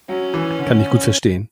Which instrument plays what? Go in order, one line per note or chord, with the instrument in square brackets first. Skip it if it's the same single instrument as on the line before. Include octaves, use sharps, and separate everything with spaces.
[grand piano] F#3 [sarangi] C#4
[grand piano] E3
D3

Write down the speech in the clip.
Kann ich gut verstehen.